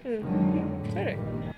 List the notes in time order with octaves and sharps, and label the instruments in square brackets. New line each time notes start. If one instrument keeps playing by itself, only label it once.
[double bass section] F2 D3 D#3 F#3 G#3
A2 D3
A#1 G2 A#2 D#3 G3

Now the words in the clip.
Mm. Så är det.